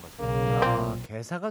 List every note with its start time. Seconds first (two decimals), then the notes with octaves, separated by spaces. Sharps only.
0.20 B1 C#3 A#3
0.62 A#2 C4